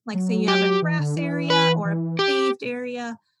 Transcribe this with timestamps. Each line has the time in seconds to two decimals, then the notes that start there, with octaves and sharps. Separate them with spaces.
0.14 F#3
0.48 G4
0.82 E3
0.99 D3
1.16 E3
1.50 B4
1.85 E3
2.19 G4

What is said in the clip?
Like, say, you have a grass area or a paved area